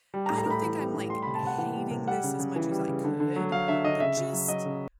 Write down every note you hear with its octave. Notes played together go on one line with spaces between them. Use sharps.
G3
A#5
A2
A#5
A2 B5
E3
G3
A2
G3 C6
B5
C3
A5
C3 F#5
E3 F#5
G3
C3
G3 F#5
C#3
C#3
E3
G3
C#3
D3
D3
F#3
F#3 F5
D3 E5
D3 D#5
C#3 E5
C#3
F#3
F#3 D#5
C#3